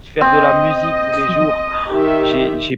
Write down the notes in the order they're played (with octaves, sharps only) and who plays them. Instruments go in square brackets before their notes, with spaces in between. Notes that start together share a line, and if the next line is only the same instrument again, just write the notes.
[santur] C4 [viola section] D#5
[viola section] D#3 G4 E5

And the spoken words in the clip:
faire de la musique tous les jours. J'ai